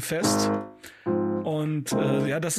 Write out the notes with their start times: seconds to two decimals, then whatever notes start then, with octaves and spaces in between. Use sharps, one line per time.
0.21 G#1 G#2 D#3 G#3
1.06 G#2 F3 C4 F4
1.91 C#2 C3 D#3 G#3 C4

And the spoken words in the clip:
fest. Und äh, ja, das